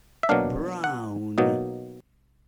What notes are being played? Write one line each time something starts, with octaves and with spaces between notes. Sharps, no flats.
E5
B2 F#3 A#3 D4 F5
F#5
B2 F#3 A#3 D#4